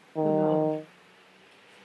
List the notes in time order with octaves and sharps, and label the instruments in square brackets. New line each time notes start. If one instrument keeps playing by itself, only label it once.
[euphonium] D#3